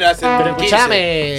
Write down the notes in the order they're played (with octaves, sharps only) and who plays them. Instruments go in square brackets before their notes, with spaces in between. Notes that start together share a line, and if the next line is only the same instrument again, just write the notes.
[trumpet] B3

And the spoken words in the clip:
lo hace en Pero 15, escuchame,